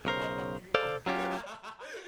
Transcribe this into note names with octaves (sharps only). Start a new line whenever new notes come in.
B1 C#3 A#4 C5
A4 C5 D5 F5
F#3 C#4 F4 G4